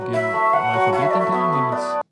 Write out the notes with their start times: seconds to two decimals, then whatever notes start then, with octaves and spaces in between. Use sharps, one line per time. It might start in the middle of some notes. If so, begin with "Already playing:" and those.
Already playing: F#3 B4
0.14 E4 E5
0.33 A3
0.53 B4 F#5
0.73 F#3
0.93 E4 F#5
1.02 E5
1.11 A3 D5
1.20 E5
1.32 B3 E5
1.53 B3
1.72 B4 D5